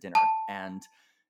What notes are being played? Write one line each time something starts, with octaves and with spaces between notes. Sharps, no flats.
A5